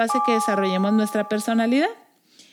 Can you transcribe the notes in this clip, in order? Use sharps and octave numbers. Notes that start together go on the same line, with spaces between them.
G#5 D6